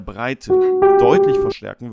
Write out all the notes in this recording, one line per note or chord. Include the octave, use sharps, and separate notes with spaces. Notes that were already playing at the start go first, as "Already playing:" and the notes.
F#4
G4
G4